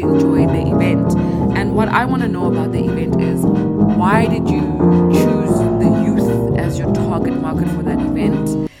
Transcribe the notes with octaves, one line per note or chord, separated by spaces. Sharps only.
F#2 D#3 G3 A#3 C#4
F#1 E2 C3 E3
A#2 F3 G#3 C#4 E4
E1 D#2 C#3 F3
C2 A#2 G3 C4
C#2 B2 G#3
F#2 C#3 F3
A#2 G3 B3
E1 D2 C3 F3 A#3
C3 F3 G#3
A1 G2 D#3 G3
A1 G#2 E3 G#3
F2 C3 E3 A3
D#2 D3 F#3
F2 D3 F3 A#3
D#3 G3 B3 D#4 G#4
A#1 A2 F#3
A1 G#2 E3 A3 C4
C2 A#2 G3 A#3
F#1 E2 C3
A#1 G#2 D#3 G3
C#3 F#3 B3
D#2 D3 F3
B1 B2 F#3 A3 C#4
C3 D#3 G#3